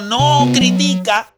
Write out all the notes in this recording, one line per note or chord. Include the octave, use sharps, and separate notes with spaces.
C3
B3
F#3